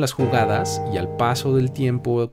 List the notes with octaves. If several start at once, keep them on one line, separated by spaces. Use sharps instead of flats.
G2 D#3 G#3 A#3 G5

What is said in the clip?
las jugadas y al paso del tiempo,